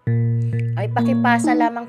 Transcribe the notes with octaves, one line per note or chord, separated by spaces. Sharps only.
A#2
A#2
A#3
D#4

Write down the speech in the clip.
ay pakipasa lamang